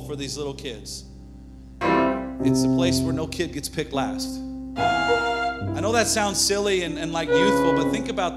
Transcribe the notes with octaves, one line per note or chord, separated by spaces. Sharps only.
E3 G3 A3 C4 F4
C3
E2 F5 G#5
A#4
F2 C#3 B4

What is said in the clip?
for these little kids. It's a place where no kid gets picked last. I know that sounds silly and, and like youthful, but think about